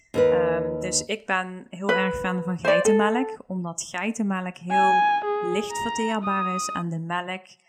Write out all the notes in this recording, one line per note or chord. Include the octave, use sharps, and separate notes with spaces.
D#2 A#4 B4
B4
C5 D5
A4
G#5
G#4
A#5
D#6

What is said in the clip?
Um, dus ik ben heel erg fan van geitenmelk, omdat geitenmelk heel licht verteerbaar is en de melk